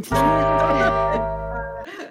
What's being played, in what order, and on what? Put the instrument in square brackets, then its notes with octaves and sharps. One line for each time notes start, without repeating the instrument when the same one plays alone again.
[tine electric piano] G#1 [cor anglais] G4 [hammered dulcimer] A#4 C#5 [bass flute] E5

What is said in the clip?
15 de...